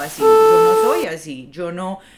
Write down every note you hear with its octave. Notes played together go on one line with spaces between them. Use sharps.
A4